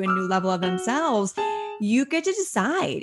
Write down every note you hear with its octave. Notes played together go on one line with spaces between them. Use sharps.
D6 E6 F6
F#4 G7
G#4 A5